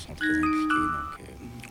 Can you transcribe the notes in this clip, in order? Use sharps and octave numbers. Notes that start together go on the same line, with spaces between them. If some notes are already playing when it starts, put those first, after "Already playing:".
D#4 F#6 G#6 A#6
D#6 D7
D6 E6 F#6